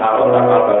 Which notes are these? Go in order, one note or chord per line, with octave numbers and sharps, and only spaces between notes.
B2 B3